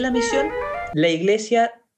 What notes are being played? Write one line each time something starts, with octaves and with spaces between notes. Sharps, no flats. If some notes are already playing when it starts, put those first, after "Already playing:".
A#4
G#4
B4
D5
F5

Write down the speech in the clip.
la misión, la iglesia